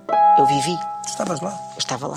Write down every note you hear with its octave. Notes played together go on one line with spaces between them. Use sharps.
E5 G#5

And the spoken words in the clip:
Eu vivi. Estavas lá. Eu estava lá.